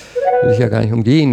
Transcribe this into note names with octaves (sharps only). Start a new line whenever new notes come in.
B4
C#5
F#5
B4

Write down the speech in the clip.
will ich ja gar nicht umgehen.